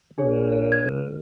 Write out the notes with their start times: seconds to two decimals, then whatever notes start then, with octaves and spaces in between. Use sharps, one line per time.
0.18 D4 G#4 C#5
0.72 G#6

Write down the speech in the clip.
e,